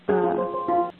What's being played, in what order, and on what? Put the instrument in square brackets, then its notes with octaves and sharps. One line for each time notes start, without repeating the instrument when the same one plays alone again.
[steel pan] G#4
F4
C5
C5
F4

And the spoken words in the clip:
a